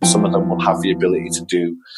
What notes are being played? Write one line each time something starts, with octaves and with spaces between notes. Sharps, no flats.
E2 F3 E4 G5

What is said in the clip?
Some of them will have the ability to do